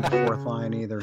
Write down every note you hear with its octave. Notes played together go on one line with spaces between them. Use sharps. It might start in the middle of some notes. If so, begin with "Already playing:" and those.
Already playing: C#3
B3 F#4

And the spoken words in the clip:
the fourth line either.